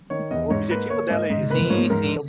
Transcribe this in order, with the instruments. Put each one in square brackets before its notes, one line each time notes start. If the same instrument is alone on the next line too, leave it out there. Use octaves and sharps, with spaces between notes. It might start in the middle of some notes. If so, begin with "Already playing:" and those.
[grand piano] D#3 C#5
E2 D#5
G#2 C#5
A#3 B4
A#3 C#5
G#2 D#5
G#2 D#5
A#3 B4
G#2 C#5
G#2 A#4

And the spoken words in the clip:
O objetivo dela é esse. Sim, sim, então, sim.